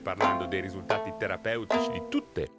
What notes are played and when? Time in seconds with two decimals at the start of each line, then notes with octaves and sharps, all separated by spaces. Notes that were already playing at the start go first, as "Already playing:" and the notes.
0.21 A3 C4 F4
0.90 A3
1.70 A#3 B3 E5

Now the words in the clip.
parlando dei risultati terapeutici di tutte